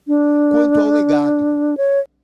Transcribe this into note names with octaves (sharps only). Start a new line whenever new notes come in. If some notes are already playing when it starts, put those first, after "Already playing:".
D4
C#5